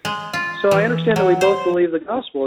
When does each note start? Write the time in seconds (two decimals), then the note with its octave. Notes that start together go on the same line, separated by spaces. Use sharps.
0.05 G#3
0.33 F4
0.71 E3
1.16 F#3
1.41 C5